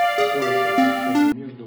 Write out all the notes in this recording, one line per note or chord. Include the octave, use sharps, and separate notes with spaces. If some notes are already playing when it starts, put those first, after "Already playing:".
Already playing: D5 F5
G#4
G4 D5 F5
C4
D4